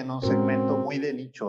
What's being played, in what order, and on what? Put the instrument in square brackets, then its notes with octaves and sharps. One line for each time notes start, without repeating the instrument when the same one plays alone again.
[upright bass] A2 G#3 [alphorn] C4 [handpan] C#4 F#4 A#4